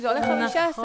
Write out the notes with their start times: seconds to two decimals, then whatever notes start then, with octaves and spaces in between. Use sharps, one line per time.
0.08 A#3
0.23 C4 F#5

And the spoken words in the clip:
זה עולה 15.